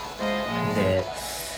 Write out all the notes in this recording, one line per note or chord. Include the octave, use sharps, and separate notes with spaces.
G#3 F4 C5 D#5
A#2 F3 G#3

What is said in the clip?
で、